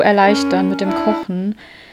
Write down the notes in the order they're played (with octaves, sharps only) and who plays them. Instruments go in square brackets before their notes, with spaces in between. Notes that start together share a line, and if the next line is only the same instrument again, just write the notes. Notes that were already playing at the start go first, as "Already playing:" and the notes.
[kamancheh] C#4 A#4
D4 E4